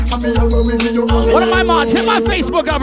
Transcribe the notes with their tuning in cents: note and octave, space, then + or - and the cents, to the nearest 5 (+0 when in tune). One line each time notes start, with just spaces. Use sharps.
A#3 -20
A#3 -40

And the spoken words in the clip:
And me a worry give you all One of my mods, hit my Facebook up